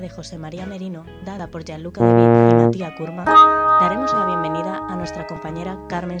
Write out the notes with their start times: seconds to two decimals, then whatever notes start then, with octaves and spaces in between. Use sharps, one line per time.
2.00 A#2
3.26 D#4 G#4 D#5